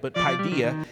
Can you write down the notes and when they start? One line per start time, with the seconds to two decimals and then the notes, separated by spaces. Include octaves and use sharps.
0.15 F3 D5
0.27 F3
0.39 G3
0.52 D#3
0.64 D#3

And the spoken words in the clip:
but paideia